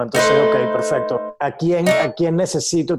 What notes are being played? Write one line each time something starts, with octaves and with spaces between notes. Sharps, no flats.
A3 D#4 B4 C5
A3 D4 D#4